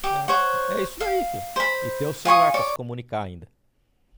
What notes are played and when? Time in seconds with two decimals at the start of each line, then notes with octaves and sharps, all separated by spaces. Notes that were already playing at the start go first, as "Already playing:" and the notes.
0.04 G4
0.28 C5 C#5 F#5
1.00 F5
1.56 C5 B5
2.25 F4 G#5 C#6 D#6
2.54 C#5 D5